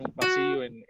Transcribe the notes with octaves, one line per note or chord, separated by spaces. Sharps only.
F#4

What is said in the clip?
un pasillo en,